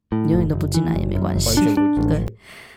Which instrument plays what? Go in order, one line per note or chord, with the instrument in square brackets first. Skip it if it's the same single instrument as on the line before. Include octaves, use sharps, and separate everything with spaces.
[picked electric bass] A2
F#1
F#1
E3
F#1
F#2
F#1
D4
D4
A1